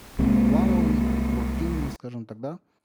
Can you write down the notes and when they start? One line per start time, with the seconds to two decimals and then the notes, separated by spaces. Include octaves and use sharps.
0.19 C2 G#3 A#3 C4